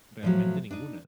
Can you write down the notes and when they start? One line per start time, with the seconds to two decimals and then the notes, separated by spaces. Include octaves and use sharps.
0.23 A2 F3 F#3
0.71 D4 D#4